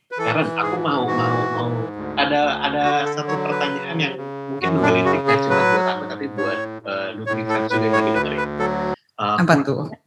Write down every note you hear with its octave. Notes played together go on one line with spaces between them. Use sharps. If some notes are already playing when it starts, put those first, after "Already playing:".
B4
E3 A4
G#2 G#4
E3 F#4
G#2
D2
D2
D3 F#4
A4
F#3 C#5
B4
C#3
C#3
F#2 F#4
D4
C#3 F#4
G#4
F#3 B4
G#2
A2 C#5
A2
A2 C#5
A4
A2 B4
C#5
D2 B4
B4
F#3 A4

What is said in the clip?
Karen, aku mau mau mau ada ada satu pertanyaan yang mungkin menggelitik nggak cuma buat aku tapi buat uh, Nutri Friends juga yang lagi dengerin. Uh, Apa tuh?